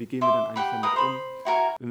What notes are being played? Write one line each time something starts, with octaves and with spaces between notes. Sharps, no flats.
E5 C6 D6
G4 F#5 B5
A#4 B4 F5 D#6
C5 B5
E4 F#4 A#4 G#5